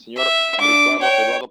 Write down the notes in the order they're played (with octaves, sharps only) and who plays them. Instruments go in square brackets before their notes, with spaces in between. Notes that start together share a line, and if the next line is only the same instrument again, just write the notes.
[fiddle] E5
D4 D6
C#5 G5